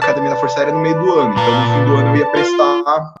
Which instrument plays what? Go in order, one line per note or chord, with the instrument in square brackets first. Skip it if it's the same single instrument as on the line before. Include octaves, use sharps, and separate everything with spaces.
[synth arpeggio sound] B4 D5 A5
[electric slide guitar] A#2 A#5
F4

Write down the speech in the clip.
Academia da Força Aérea no meio do ano. Então, no fim do ano, eu ia prestar